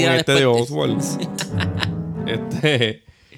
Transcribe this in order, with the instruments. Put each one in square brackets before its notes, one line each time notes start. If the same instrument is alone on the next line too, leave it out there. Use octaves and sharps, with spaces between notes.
[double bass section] D3 D#3 F#3 G3 B3 C#4
G#1 F#2 D3 D#3 F3 A3
E2 G#2
C3 G3 A3 A#3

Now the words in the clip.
diga este después de Oswald. Este,